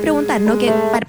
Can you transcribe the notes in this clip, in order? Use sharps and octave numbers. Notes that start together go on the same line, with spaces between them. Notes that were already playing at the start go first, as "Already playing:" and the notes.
Already playing: G#3
G#3
A3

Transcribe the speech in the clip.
preguntar, ¿no? Que para,